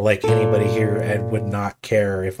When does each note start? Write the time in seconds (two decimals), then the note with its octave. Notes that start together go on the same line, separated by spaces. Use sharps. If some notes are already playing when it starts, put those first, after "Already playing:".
0.24 A#2 A4